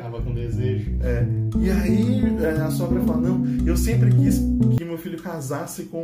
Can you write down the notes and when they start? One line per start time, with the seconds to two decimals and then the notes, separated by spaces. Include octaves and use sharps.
0.19 G#1
0.52 G#2
0.86 B1
1.21 A2
1.54 B1 A3
1.63 F#3
1.71 G#3
1.88 A2 A3
2.05 G#3
2.22 C#2 A3
2.57 C#3
2.90 C#2 B3
3.02 A3
3.15 B3
3.25 C#3
3.58 B1
3.92 B2
4.18 C#4
4.26 B1 B3
4.60 B2 A3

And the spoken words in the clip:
Tava com desejo. É. E aí é, a sogra fala: Não, eu sempre quis que meu filho casasse com